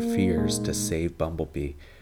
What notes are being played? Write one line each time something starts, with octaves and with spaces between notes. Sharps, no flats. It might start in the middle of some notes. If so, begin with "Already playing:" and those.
Already playing: A#3
A#2 G#3 D#4